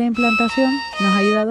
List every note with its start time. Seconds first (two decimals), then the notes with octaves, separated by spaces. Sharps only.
0.17 E6
0.51 A#5
0.95 D#5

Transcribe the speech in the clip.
la implantación nos ha ayudado